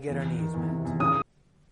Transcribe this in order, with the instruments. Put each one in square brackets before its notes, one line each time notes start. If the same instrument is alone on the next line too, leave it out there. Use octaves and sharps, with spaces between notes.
[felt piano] E2
E2
D#3
E2
C3
E2
[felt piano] C#3 [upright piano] D#6